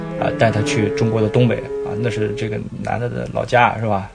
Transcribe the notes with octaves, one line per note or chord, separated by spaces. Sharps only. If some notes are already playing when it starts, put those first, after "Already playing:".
Already playing: E3 G3 G#3
C5
D3
C#3
D3 A4
C#3
F#4
G4
G#4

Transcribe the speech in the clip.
啊，带他去中国的东北啊，那是这个男的的老家是吧？